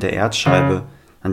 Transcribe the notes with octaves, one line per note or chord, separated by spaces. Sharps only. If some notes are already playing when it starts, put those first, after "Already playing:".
C#3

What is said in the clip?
der Erdscheibe, an